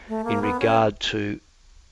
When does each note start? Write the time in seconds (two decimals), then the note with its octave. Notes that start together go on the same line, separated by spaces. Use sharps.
0.09 A3
0.24 A#3
0.42 B3
0.60 C#4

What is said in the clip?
in regard to